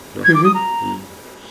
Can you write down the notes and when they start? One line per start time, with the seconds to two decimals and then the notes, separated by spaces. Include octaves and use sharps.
0.24 G#6
0.34 D6
0.44 D#6
0.54 A#5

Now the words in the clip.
Ne? Mhm. mhm.